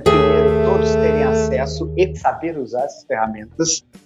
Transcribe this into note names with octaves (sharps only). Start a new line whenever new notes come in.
D#2 A3 G#4 E5